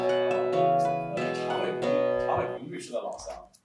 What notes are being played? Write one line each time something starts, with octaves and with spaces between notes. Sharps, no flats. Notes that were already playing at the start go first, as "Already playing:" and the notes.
Already playing: B2 F#3 B3 E5 G#5
F#5
E5
C#3 E3 B3 C#5
B4
B2 G#3 B3 E5
F#5
B2 F#3 B3